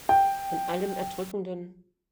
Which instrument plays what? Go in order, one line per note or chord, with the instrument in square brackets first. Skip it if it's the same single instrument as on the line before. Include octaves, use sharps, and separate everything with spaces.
[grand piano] G5